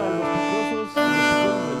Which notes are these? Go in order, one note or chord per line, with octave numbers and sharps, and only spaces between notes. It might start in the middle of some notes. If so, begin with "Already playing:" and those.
Already playing: A2 E3 A3
D4
B2 A3 D4